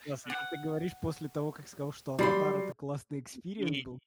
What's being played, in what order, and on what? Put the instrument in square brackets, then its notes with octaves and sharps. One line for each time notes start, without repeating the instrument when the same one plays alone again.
[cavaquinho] F#5
[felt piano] F#3 C7 [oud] G3 [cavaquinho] D5 B5 C6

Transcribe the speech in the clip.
Стас, ты говоришь после того, как сказал, что «Аватар»— это классный experience был?